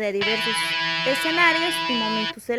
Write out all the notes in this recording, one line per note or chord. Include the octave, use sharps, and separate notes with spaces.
E4 B4